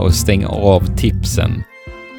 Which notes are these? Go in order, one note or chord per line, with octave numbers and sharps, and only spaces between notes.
D#2 A2
F#1 B1 G2 F#3
E1 A2 B3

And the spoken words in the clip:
och stänga av tipsen.